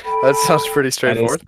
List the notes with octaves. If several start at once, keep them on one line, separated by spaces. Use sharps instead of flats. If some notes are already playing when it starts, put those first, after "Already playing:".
A4 G5 B5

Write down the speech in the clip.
That sounds pretty straightforward.